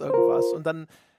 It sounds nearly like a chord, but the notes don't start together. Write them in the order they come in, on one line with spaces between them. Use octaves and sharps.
C5 A#4 F4